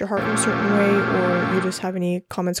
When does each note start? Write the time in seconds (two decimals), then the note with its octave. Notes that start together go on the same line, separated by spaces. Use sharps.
0.17 A#2 F3 A3 C#4 G4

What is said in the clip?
your heart in a certain way or you just have any comments,